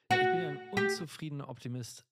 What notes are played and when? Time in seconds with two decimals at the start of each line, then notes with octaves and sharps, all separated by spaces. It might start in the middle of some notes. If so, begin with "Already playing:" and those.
0.11 F#4
0.77 G4